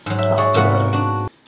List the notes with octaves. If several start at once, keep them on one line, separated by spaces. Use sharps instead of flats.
G#2 F#3
E5
F#4 G#4 C#5 D5
G#2 C3 A#3 B3 F#4 F#5
D4 F#4